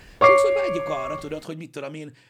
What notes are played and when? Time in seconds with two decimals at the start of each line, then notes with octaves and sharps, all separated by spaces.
0.21 C#5 C#6 D6 C7